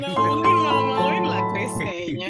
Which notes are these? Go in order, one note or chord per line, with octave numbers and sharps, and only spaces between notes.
A2 C6
A2 C6
A2 B5
F#3 A5
A2
B5
A2